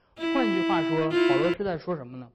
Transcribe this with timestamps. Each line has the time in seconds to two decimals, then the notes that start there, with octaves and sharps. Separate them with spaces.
0.18 E4
1.10 E4 F4